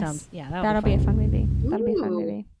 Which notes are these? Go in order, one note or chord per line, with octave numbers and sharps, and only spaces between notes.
F#1 C2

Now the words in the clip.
That sounds yeah. That'll, That'll be, be a fun. fun movie. That'll be a fun movie.